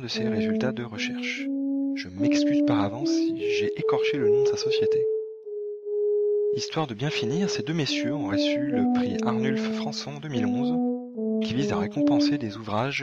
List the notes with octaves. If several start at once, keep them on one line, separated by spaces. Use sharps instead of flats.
A3
B3
C#4
D4
E4
G#4
A4
G#4
A4
G#4
G#4
G#4
D4
D4
B3
A3
B3
A3
G#3
D4